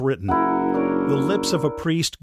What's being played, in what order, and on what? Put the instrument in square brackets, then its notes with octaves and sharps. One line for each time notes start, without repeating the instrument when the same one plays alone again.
[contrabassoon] F#1 [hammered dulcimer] E4 A#4 F#5
[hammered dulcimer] D4 A#4 C#5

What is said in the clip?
written The lips of a priest